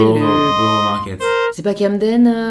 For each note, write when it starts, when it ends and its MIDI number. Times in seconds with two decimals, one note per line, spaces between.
0.23 1.02 75
0.23 1.02 84
1.20 1.48 70
1.20 1.46 72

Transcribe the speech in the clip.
Le- Borough Market. C'est pas Camden